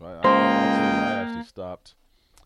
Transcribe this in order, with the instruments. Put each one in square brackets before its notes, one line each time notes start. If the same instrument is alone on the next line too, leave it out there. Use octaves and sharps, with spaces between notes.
[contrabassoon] C#2 [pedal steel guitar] A#3 [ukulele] C5 [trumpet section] D#5 G5